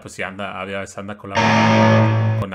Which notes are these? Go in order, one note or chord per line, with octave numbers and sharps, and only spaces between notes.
A2 C#5 A#5